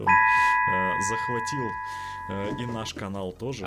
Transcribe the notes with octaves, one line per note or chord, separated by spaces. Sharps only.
A5 B5 G#6 A#6 B6 D#7